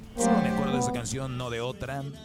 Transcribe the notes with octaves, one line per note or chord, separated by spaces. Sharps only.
F#3 A3 A#3 D4 G4 C5
B3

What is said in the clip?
solo me acuerdo de esa canción, no de otra,